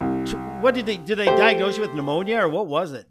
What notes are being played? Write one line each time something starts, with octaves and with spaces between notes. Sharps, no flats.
C2
A3 G4 C5